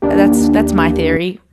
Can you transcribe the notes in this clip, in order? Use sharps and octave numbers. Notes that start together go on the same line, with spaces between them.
D#2 D#3 A#3 D4 G4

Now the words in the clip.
That's that's my theory.